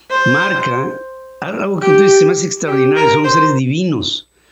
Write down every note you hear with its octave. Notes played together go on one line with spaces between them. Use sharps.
C5
G4
G4
A#4
C5